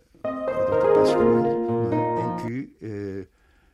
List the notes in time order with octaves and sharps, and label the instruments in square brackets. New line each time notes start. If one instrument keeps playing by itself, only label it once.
[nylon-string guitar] C4 [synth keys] D#5
[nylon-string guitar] D#2 [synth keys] C5
[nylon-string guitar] D#3 [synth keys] A#4
[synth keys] G#4
[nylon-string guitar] C4 [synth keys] D#4
[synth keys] F4
[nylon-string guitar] A#3 [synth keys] F4
[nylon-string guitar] A#3
A#2
D#4
F3